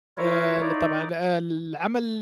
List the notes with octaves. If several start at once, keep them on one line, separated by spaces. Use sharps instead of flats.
E4 F4 A#4 C#5
D#4 D5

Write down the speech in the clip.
آه، طبعا آه، العمل